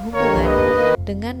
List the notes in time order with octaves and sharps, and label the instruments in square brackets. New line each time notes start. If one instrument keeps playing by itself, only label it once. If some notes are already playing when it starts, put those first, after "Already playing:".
[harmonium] G2 D#3 A#3 [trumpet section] A#4 C#5
[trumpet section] B4 D#5
[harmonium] D#3 A#3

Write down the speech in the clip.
hubungan dengan